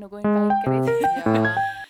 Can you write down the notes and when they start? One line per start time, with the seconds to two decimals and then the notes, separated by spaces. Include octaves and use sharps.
0.24 G#3
0.50 G5
0.66 C3
0.87 A#4
1.04 G5
1.26 A2
1.45 G#6
1.57 G5